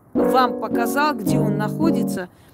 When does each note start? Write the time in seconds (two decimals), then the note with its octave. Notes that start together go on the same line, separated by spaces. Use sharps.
0.15 B3 D4 F4 A#4 C#5
0.71 A#3 C#4 F#4
1.26 D3 G3 C4 D#4
1.81 G3 A#3 C#4 F4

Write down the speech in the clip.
вам показал, где он находится,